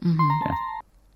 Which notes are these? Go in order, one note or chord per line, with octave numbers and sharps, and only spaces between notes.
C6
A#5
A5
A#5